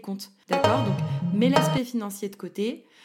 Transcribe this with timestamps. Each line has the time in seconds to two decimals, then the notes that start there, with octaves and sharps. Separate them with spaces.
0.53 C#4
0.63 G#2 D#4
0.76 A#2
0.87 C#3
0.98 D#3
1.10 C#3
1.22 F3
1.32 F#3
1.44 F3
1.56 D#3 D#4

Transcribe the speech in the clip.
comptes. D'accord? Donc, mets l'aspect financier de côté.